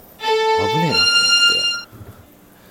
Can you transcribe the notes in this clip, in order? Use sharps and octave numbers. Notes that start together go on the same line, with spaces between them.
A4
F6